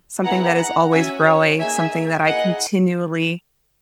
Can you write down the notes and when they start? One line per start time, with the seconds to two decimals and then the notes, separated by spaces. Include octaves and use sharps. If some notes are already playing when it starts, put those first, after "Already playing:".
0.24 B3 E4 G#4 F#5 A#5
0.58 F#5 A#5
0.91 C#4 F#4 E5 G#5
1.25 C#5
1.59 A#3 D#4 G#4 E5 G#5
2.27 A#3 E4 G#4 D#5 F#5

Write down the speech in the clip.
something that is always growing, something that I continually